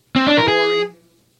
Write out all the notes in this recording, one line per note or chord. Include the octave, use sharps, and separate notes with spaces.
C4
D4
A#4
G#4